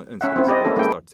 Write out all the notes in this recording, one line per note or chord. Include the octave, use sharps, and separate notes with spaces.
C#4 E5 F#5
C4 E4
C4 G4 D5 D#5
A#3 C#4 E4 A4
G#3 E4 G5